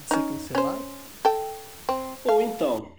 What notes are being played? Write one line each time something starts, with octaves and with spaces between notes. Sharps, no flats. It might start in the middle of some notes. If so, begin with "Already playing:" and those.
C#4 D#4
C#4 C5
A4 G5
C4
F5